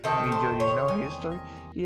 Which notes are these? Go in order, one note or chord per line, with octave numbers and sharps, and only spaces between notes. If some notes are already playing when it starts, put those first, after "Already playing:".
C3 D#3 C4 A4
C5
C#5
G#5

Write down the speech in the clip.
Media Original History, e